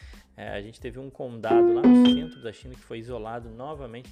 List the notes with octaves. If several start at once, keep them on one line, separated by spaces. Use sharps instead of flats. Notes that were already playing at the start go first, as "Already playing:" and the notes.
F4
B3
G7